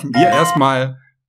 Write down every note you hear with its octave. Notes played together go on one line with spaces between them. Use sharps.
F5 A#6
C6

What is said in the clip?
Wir Ja. erstmal,